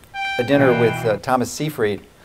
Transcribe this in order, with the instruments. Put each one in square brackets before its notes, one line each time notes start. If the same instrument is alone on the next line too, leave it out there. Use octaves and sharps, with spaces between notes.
[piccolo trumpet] G5
[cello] B2 E3 [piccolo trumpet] G5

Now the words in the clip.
a dinner with uh, Thomas Seyfried,